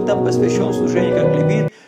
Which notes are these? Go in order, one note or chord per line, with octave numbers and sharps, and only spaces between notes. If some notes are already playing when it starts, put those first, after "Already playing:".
Already playing: B2 F#3 B3 D#4 G#4 A#4
B2 F#4
B3
G#4
F#3
G#4
B2
F#3 B4
D5
D#3
B4
D#3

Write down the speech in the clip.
там посвящен служению как левит,